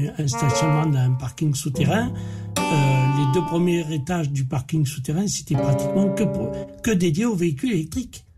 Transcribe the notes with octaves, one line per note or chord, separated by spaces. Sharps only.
A#3
A4 C#5 A5
G#2 F3 B4
F#3 B3 D4 G4
E4
C#3 G3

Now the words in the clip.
un, stationnement dans un parking souterrain. Euh, les deux premiers étages du parking souterrain, c'était pratiquement que pour, que dédié aux véhicules électriques.